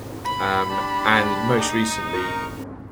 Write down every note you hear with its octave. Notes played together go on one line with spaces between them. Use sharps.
B5
D4 G4 A5
D#4
A#4 A#5 C#6